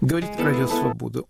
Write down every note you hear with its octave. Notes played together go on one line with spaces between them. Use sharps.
G#3
B3 E4 A4
G#3
B3 E4 A4